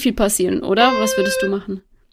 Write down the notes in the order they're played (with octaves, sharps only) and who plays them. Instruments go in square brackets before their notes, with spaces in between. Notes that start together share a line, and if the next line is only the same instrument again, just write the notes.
[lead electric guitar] C5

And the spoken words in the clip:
viel passieren, oder? Was würdest du machen?